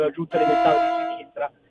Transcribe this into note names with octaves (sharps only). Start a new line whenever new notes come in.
E4 F5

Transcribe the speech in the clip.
la giunta diventava di sinistra,